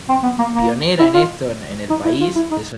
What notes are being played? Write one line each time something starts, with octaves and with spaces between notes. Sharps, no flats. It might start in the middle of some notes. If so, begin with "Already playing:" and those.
C4
B3
A#3
A#3
E4
F4
D#4
E4
F4
E4
D#4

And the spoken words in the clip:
pionera en esto en, en el país, eso